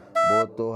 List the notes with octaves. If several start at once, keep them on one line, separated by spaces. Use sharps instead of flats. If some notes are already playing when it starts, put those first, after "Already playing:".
E5